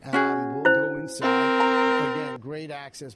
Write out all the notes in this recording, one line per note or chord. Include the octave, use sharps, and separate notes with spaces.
C#4 F#4 G#4
E4 C5
C4 A#4
A#5